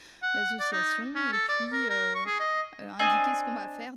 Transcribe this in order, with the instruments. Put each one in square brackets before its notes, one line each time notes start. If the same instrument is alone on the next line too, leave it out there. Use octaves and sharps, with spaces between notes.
[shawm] F#5
D5
D#4
C#4
A4
D5
A#4
A#4
C#6
G#4
D#5
[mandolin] C4 D4 D#5 G#5